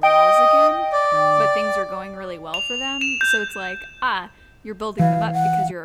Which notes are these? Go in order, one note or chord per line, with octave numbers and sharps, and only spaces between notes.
D#5 G5
D5
F7
E7
G6
E3 F5
F#5